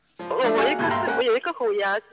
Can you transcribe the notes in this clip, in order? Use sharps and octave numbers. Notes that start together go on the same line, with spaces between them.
F3
F3 A3 D4 E4 D5
A#3 F#4 G#4 F5 G#5
G#1 G2 A#2 G3 A4 A5
E5 F5 G5 A#5 C6
A#3 C#4 A#4 F#5 G5 A#5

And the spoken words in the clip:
我我一个是我有一个虎牙。